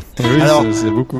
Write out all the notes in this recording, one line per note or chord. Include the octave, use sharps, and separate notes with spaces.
E4 E5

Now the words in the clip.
Oui, Alors- c'est- beaucoup.